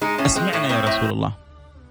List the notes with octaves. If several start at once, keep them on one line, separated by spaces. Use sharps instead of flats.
G#3 D#4
A2 C#4
G#3 C4
A2 A3
A2 C4
A2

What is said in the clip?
أسمعنا يا رسول الله.